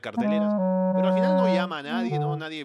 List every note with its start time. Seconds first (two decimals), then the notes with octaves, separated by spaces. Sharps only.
0.17 A#3
0.23 G#3
0.59 F#3
0.93 F#3
1.87 A#3
2.10 D3